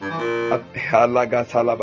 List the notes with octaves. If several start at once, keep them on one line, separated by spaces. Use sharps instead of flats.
G2
E3
A#2